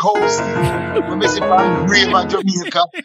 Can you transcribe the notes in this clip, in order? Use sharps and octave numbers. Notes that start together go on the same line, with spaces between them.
G#4
F#1 A#4
F#1
F3
F#1
F#1
D#3
D#2 B4
G#3 C#5
F3 A#4
F2
B3
G#3